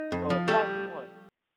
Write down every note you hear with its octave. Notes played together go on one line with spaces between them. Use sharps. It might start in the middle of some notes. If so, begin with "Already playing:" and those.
Already playing: D#4 D#5
F2
F3
G3 A3 A4